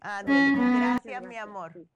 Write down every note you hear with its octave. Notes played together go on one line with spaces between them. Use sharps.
C#4
B3